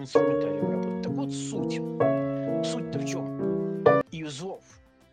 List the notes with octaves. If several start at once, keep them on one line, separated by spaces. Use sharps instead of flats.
D3 A#4 C#5
F#3 A#3
C#3
E3 A#3
C#3 C#5 E5
E3 A#3
C#3
E3 G3
C#3 B4 D5